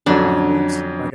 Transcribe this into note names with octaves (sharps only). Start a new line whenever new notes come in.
F2 D3 F#3 C#4 D4